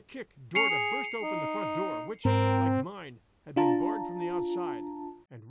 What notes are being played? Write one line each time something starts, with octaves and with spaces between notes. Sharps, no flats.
C#4 C7 C#7 F7
G#4
D#4
G#2 C4 A#4
D4 F4 A5 A#5